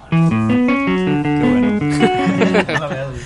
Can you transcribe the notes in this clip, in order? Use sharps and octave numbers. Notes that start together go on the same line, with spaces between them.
E3
A2
B3
C#4
F#3
D3
D3
B3
G#3
D3
F#4
C#4
F#3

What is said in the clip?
Qué bueno.